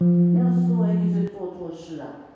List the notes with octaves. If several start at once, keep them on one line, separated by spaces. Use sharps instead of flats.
F3